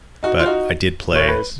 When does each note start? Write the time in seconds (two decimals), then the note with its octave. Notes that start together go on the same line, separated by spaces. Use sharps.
0.23 D#4 F#4
0.39 F4
0.46 D#4 F#4
1.15 C#5
1.28 B4